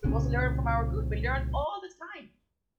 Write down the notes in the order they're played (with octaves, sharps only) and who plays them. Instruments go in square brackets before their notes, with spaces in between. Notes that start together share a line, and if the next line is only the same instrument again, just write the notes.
[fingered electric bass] C2 A#2 C#3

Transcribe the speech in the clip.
We also learn from our good. We learn all the time.